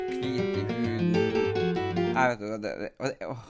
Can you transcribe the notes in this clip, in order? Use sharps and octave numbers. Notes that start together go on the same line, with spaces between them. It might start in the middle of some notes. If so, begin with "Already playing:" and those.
Already playing: F#4 G#4
C4
A#2
G3
G#2
A#3
G#2
F3
G#2 G4 A4
A#3
G4 A4
G#2
F3 F#4 G#4
G2 E4 F#4
F3
F4 G4
A#3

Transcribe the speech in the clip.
hvit i huden jeg vet, og, det, og, det,